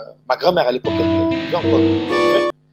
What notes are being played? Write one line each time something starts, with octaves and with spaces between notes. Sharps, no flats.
F#2 D4 E4
C4 D#4
G2 B3 E4 A#4
F4 G#4 B4 D5 C#6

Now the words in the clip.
ma grand-mère à l'époque, elle, vivait encore en 2020,